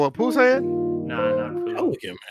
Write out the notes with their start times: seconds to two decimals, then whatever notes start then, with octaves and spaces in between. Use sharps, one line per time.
0.18 D#4
0.51 G2 D#3 G3 A#3 D#4 F4
1.17 C5
1.49 F4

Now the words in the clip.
What Pooh saying? nah, not Pooh. Pelican, man.